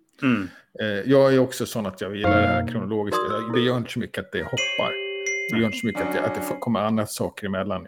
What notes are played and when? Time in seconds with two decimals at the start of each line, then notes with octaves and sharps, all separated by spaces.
2.24 F#2 B2 A#3 D#4 C5 F5
3.12 F#4 A#4 D5 C6 D#6
3.30 E6
3.50 E4 A4
4.37 A#4
4.57 G4 C5 C#5 C7 D#7 F#7
5.27 C7
5.95 F2 D3 F#3 C#4 D4 D5